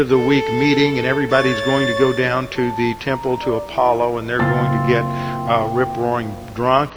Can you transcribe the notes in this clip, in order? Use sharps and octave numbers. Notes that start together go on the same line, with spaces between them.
A4
C#5 A6
A5
A#5
D5
E4
F#1 C4 F4 A6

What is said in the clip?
of the week meeting, and everybody's going to go down to the temple to Apollo, and they're going to get uh, rip roaring drunk